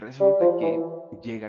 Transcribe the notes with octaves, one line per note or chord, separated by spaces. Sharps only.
G3
F3
E3